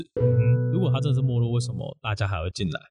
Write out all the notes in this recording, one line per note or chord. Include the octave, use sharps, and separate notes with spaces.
B2 A4 B4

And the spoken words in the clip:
嗯哼，如果它真的是没落，为什么大家还会进来？